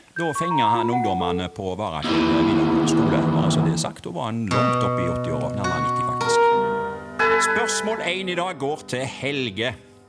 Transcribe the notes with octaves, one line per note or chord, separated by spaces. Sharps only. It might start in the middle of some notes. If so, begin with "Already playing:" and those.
G6
C#6
A#5
F4
F#5
A4
D#2 E3
B2
F#4
A#4
A4 B4 G#5